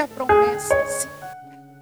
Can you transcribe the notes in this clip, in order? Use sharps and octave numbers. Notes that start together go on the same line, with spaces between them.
G#4
C#5